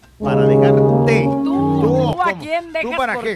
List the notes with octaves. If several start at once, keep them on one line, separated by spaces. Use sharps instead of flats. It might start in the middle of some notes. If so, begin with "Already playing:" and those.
D#2 C#3 G#3
A#3
C#4
F#2 D#3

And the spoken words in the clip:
para dejarte. Tú, ¿Tú, tú, a quién ¿Tú dejas para por qué?